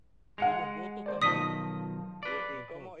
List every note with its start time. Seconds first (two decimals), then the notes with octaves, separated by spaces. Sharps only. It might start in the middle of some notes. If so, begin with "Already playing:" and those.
0.38 G#3 F#5 C#7 F7
1.06 C5 D5
1.22 B1 D#3 F3 D#5 D#6 A#6 B6
2.23 B4 D5